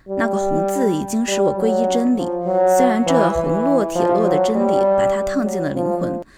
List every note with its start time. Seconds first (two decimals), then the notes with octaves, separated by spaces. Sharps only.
0.08 G3
1.28 G3
1.57 F#3
2.17 F3
2.46 F#3
3.06 E3
3.36 E3
3.95 F3
4.26 F#3
4.56 G3
5.44 F#3
5.75 F3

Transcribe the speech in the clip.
那个红字已经使我皈依真理，虽然这红落铁落的真理把他烫进了灵魂，